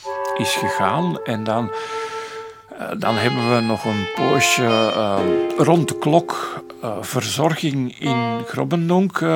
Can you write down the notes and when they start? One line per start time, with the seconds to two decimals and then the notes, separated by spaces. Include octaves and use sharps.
0.05 G4 C#5 A5 B5
1.15 A4
3.05 G#4
3.40 G#5
3.83 A4
4.16 F4
4.69 D#5
5.17 C4 F4 G#4 A4 D5 D#5
8.06 A#3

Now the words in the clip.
is gegaan. En dan, uh, dan hebben we nog een poosje uh, rond de klok verzorging in Grobbendonk